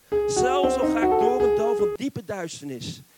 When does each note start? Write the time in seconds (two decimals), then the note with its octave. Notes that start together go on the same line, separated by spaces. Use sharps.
0.12 G#4
0.36 F#4
0.63 C4
0.83 D#4
1.02 F#4
1.11 A4
1.21 G#4
1.40 G#4
1.79 G#4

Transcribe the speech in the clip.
Zelfs al ga ik door een dal van diepe duisternis.